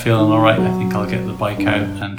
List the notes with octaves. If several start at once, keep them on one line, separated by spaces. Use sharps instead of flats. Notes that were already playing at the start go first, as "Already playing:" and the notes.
D#3
F#3
G2